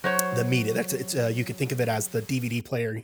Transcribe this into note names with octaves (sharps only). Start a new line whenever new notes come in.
F#3 C5 C#5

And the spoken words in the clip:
the media. That's it's uh, you could think of it as the DVD player.